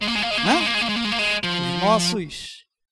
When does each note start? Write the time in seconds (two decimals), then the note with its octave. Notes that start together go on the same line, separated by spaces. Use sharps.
0.01 G#3
0.08 A#3
0.15 G#3
0.22 A#3
0.31 G#3
0.38 A#3
0.45 G#3
0.52 A#3
0.60 G#3
0.66 A#3
0.74 G#3
0.81 A#3
0.89 G#3
0.96 A#3
1.05 G#3
1.12 A#3
1.19 G#3
1.44 F3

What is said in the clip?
né? Os nossos